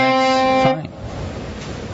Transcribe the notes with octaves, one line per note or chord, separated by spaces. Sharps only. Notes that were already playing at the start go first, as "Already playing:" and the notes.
Already playing: C4